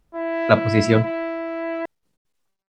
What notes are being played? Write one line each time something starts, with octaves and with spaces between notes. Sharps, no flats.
E4
E4